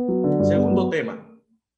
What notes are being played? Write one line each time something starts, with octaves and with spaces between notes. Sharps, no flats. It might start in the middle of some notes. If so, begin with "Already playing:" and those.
Already playing: B3
F#3
D3
G2
B3
F#3